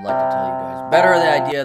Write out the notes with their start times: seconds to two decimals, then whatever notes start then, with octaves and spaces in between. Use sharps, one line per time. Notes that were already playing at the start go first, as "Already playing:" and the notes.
Already playing: G5 A#5
0.08 C3 G3
0.92 C3 F3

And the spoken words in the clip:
like to tell you guys. Better the idea